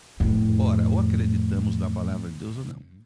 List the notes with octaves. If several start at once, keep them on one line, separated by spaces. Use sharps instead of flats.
F2 A2